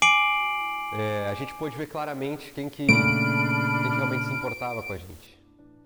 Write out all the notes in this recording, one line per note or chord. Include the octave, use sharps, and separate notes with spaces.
G#5 D6 C7 D7 F#7
A#2 C#3 A3 D4 B5 F6 D7